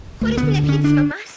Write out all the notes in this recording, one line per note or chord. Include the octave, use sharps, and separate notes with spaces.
D2 A3
B3
D3
D3
C#4
D3 D4